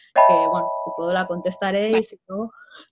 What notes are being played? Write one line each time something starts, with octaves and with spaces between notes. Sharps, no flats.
C#5 D#5 E5 G5 A5 B5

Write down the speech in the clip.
que bueno, si puedo la contestaré y si no,